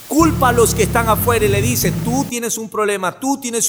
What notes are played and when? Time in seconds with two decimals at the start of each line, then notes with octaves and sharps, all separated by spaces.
0.20 C#2 A2 F3
1.18 D#1 G2
1.39 A1 G2 B2 D3
1.82 A1 D#3 F3 G#3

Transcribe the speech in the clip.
Culpa a los que están afuera y le dice, tú tienes un problema, tú tienes